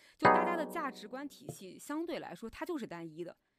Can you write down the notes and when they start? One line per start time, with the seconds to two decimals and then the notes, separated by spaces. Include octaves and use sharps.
0.25 F#3 G3 B3 D#4 G#4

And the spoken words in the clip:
就大家的价值观体系相对来说，它就是单一的，